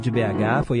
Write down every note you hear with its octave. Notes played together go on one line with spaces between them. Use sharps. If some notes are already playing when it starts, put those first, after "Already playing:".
Already playing: A2 C#3
F#3 A3
E3 G#3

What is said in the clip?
de BH, foi